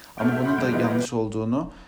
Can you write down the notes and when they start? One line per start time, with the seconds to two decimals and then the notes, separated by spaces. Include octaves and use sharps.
0.18 G#2 A3 F6 G6 D7
0.31 F#4 E5
0.44 F#5 B5 C6 G6
0.58 B1 D3 G3 G#3 F#6 D7
0.73 E3 G3 F4 G4 D#5
0.90 B3 B4